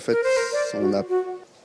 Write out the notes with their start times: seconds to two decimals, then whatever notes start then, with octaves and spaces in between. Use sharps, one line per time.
0.10 A#4
0.24 C5
0.37 A#4
0.52 D5
0.80 F#4
1.09 F#4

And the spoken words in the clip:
fait, on a